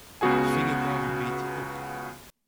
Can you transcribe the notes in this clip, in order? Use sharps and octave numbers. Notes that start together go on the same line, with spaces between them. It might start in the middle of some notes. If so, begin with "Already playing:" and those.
C#2 C#3 B3 F#4 G#4 G#5